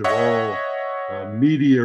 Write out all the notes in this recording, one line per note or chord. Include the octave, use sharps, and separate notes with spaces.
C#5 D#5 E5 F#5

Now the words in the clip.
of all uh, media